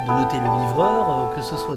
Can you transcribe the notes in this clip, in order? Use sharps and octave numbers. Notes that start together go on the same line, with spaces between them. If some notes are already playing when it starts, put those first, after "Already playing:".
Already playing: G5 A5
B3 E4 A4
G3 A5
B3 E4 A4
A3
E4 A4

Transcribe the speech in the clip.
de noter le livreur, que ce soit